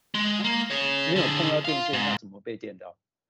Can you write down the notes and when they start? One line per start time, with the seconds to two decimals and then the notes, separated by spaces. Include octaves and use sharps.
0.14 G#3
0.44 A#3
0.70 G#4 C#5
1.16 D3 G#4
1.65 F4 F5
1.93 G#2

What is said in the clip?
啊，没有碰到电线，那怎么被电到？